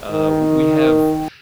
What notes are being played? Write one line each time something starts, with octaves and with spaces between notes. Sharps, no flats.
D#3